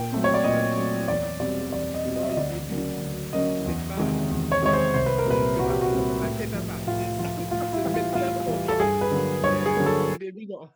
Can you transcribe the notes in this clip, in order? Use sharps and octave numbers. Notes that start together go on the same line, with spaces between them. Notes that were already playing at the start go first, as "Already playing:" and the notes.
Already playing: A#2 G5
F#3 A3 C4
C#5
D5
A#2 D#5
F#3 A3 C4
E2 D5
B2 G3 C4 D5
E2 D5
D#5
B2 G3 C4
D#5
E5
D#5
D2 D5
C#3 F#3 A#3 C#4
D2
C#3 F#3 A#3 C#4 D#5
E2
C3 D#3 G#3
E2
C#5
C3 D#3 G#3 C#5
C5
C2 C5
B4
A#4
A#2 G3 C4 B4
C2 F#4
G4
F#4
A#2 G3 C4
A2
F3 A3
A2 F4
F3 A3 F4
A2 F4
E4
E3 G3
F4
A2 F4
E3 G3
A4
G2 G#4
B4
D3 F#3 A#3
G2 C#5
G#4
D3 F#3 A#3
A4